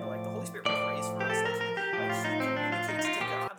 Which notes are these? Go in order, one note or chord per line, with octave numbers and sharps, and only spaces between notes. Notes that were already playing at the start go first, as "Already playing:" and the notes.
Already playing: A2 F3 D5
A2 F3 D5
G4
A4
A#4
A#4
G4
A2 F3 G4
F4
D#4
C4
D4
F4
D#4
D#4
F4
A#2 F3 G4